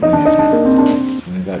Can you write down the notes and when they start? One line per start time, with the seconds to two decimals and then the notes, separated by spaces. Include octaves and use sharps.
0.03 D#4
0.13 D4
0.25 D#4
0.39 D4
0.52 A#3
0.65 C4
0.78 D4
0.91 C4